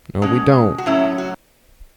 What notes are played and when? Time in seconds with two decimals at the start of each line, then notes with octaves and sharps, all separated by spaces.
0.22 B2 G#3 C#4
0.78 F#4
0.86 A2 F#3 C#4 E4
1.18 F#4